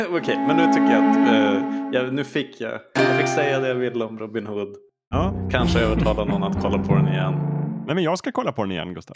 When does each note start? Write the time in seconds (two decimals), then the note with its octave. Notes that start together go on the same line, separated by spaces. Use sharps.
0.18 A3 C#4
2.95 C3 C4 F4 G4 D#5
5.13 B1 F#2
5.58 A#1 E3 F3
6.30 F3 G3
6.54 F#1 F2 C#3 G3
6.90 D3 F3 A3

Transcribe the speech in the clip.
okej, men nu tycker jag att eh, jag, nu fick jag, jag fick säga det jag ville om Robin Hood. ja. Kanske övertala någon att kolla på den igen. Nej, men jag ska kolla på den igen, Gustav.